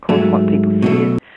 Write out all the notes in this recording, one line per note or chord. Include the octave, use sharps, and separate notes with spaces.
G#2 F#3 A3
B2 F#3 A3